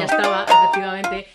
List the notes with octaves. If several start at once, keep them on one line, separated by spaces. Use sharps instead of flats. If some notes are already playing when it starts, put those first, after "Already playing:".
D#4 G4
F4 D5
G#3 F4 C#5 A#5
G4
F4